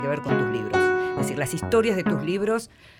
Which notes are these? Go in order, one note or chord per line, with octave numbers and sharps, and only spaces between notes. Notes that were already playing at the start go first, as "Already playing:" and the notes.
Already playing: B3
C#3 G#3 F#4
F#2 F#4
C#3 G#3
F#2
C#3 G#3